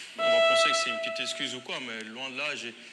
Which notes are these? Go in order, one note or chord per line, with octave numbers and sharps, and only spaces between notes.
E5